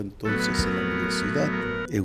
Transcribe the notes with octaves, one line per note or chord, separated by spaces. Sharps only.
A2 F#3 B3 A4
B4
A#4
A#4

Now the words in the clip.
entonces en la universidad en